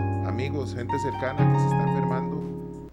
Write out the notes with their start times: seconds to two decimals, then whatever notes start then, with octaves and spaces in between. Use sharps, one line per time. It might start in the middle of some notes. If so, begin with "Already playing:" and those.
Already playing: G2 G3 A#3 C#4 F4 G#5
0.89 A#5
1.13 G5
1.26 G5
1.38 C#3 F3 C4 D#4 G#5
1.54 A#5
1.71 G#5
1.87 A#5